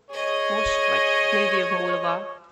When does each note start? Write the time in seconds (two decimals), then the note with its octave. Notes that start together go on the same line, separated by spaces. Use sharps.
0.10 G#4 C#5 D#5